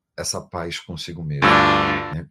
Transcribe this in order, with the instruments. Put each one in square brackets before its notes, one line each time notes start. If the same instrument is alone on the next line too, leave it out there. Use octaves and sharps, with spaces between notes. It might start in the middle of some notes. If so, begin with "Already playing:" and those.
[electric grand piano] D2 G2 E6 [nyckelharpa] D4 F4